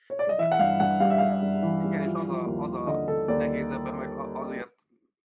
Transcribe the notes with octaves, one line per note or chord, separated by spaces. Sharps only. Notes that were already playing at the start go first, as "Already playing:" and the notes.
C#5
D5
D#5
E3 E5
F#5
G2 F5
G2 F#5
G3 F5
E5
G3 F5
G2
E3
G3
F3
F3
D#2
D#2
D3 D#5
D3 A4
D#2 D5